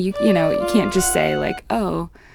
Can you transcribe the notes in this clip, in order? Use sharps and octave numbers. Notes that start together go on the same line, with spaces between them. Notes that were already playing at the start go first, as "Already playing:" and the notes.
D5
F4
F#5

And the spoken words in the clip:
You, you know, you can't just say like, oh,